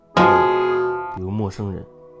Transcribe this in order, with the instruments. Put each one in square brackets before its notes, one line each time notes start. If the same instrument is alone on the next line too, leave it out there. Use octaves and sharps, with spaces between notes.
[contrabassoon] B2 [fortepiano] F3 [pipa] G#3 [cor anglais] G#4